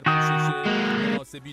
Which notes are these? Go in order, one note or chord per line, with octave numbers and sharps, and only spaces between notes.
D#3 F#4 G5 D#6
G#3 A#3